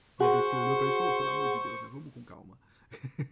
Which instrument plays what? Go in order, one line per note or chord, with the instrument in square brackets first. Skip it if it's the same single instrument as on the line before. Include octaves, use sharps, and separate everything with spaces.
[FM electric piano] F#4 G#4 F#5 [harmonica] C5 C#6